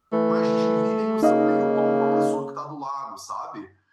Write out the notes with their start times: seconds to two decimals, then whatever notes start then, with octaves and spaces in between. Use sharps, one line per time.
0.13 E3 A3
1.22 C#3 A#3 D#4 D#5 F5